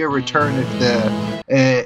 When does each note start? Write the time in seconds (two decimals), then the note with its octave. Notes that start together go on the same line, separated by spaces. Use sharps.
0.10 B2
0.40 E2 A2 E3
0.67 G#3
1.27 E5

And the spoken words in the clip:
a return if the uh,